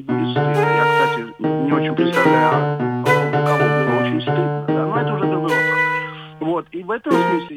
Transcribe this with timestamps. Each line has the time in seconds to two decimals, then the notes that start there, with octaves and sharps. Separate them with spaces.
0.09 B2
0.36 D3
0.55 G#4
0.63 A#4
1.44 D#3
1.71 D#3
1.98 F3
2.13 B4
2.24 D#3 A#4
2.51 D3
2.80 B2
3.06 D3 B4
3.33 D3
3.46 D5
3.60 D3
3.87 B2
4.27 D3
4.68 D#3
4.95 D3
5.22 D#3
5.49 B4
7.11 F3 A#4